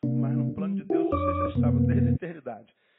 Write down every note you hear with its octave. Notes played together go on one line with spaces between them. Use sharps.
C3 A#3 D4
G3
E4 F4 G4
F2 D4 C#5 D6
F#2 C3 A#3 B3